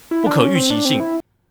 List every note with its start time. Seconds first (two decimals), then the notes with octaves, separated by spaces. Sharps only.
0.11 E4
0.26 D4
0.40 C#4
0.55 C4
0.70 D4
0.85 C4
1.00 E4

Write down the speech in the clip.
不可预期性，